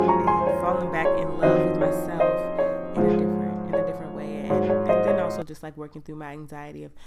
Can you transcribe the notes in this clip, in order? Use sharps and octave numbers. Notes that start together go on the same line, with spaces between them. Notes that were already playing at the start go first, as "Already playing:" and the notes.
Already playing: F#2 F3 G#3 G#5 C6
A#5 C#6
G#5 C6
C5
C#5
C5
C#5
F2 D#3 F#3 C5 D#5
C#5
C5 D#5
C#5
G#2 F3 G#3
C#5
G#2 F#3 C#5
C#5
C5 D#5
C#5